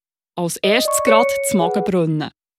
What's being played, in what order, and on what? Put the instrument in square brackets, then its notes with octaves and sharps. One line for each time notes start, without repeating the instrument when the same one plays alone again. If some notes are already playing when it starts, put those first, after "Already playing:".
[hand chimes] D#5
D5 C#6
[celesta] C#5 [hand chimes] C#7
[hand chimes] G#4 B4 F#5